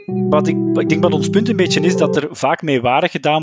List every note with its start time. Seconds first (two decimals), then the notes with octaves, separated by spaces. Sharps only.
0.08 B2 G3 F#4
0.49 E4
0.67 E4
0.87 A2 E3 G3 G4
1.65 C3 F#3 G4
1.76 A4
1.85 B4
1.95 C5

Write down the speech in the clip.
wat ik, ik denk wat ons punt een beetje is, dat er vaak meewarig gedaan